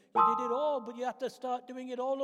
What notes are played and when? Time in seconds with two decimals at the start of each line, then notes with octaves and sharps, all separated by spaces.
0.15 A#4 G#5 A5 C6 D#6 E6